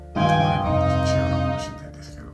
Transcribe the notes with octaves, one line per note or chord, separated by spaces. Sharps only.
G2 D#3 F3 D#5 F5 G5 G#5 C6
F2 C3 D#4